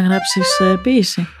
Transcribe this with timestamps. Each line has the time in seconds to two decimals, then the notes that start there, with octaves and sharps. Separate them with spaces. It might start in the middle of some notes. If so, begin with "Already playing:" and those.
0.11 F5
0.21 G5
0.30 B5
0.40 C5
0.50 D5